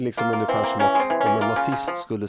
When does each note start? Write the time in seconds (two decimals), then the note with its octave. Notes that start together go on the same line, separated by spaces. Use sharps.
0.17 A#3 F4
0.33 A#3
0.48 E3 C4
0.64 A#3
0.79 E3 C#4
0.95 G#3 C4
1.10 E3
1.20 C#4
1.26 E3
1.41 A#3 F4
1.56 C#3
1.72 C#3
1.88 F3